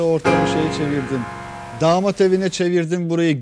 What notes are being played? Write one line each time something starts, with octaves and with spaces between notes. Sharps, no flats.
C#2 F#2 A#2 G#4 C5 D7